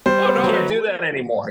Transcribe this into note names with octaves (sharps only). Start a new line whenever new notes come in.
G3 C5
B3
F#3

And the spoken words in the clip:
Oh no, you can't do that anymore.